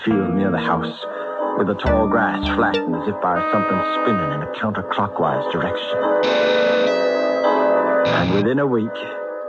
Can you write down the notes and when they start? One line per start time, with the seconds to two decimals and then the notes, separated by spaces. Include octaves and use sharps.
0.11 E3 A#3
1.86 D2 G3 D4 B4 D#5 A5 D6
2.43 D2 G5
2.74 A#4 A5
3.36 D#4
6.24 A#3 A4
6.87 E5
8.06 A#2 E3